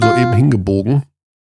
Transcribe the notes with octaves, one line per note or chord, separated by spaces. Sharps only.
F4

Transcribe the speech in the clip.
so eben hingebogen.